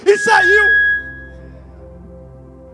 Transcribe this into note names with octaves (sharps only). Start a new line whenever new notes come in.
G#6